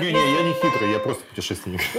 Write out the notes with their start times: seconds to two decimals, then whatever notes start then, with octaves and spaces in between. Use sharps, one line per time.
0.14 C5
0.62 C5